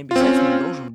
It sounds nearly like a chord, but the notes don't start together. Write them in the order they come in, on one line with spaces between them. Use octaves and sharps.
F4 C4 C#4